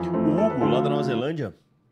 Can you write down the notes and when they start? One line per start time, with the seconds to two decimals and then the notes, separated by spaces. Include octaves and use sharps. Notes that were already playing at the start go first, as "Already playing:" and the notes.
Already playing: F2 E3
0.13 A3 C4
0.38 A4
0.50 B4
0.61 D2 D3 F3 F4 A4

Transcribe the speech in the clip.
O Hugo, lá da Nova Zelândia,